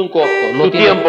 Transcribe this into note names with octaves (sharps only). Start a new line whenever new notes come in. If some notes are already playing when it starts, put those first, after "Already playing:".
G4
E4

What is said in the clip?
un costo. No tiene, tiempo